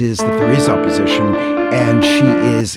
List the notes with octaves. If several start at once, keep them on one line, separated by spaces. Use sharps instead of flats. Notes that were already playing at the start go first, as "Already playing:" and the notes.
A3
D4
E3
D4
C5
D4
F4
D4
D4
F3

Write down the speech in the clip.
is that there is opposition, and she is,